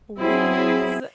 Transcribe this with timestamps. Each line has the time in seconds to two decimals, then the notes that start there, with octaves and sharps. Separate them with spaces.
0.19 F#3 C4 E4 G#4